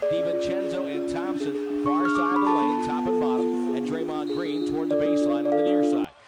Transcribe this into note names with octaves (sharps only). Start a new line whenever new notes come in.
G#4 D5
C#4
F4
C#4
G#4
C#4
F4
C#4
D4
G#4
G#4
D4
D4 C#6
G#4 F6
G#4 D6
C#6
D4 B5
A4 A5
B3
F4
B3
A4
B3
F4
B3
G#4
D4
F4
D4
G#4
D4
F4
D4
A4 D5
D4
F4
D4
D5
A4 F5
D4
F4